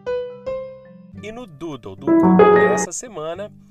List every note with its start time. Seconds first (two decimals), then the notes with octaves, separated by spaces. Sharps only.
2.07 E4
2.23 F#3
2.39 G#4
2.56 A#6